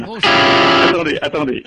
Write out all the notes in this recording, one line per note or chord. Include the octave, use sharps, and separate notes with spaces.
C#4 E4 F4 G4 G#4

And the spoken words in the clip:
grand chose. Hein. Attendez, attendez.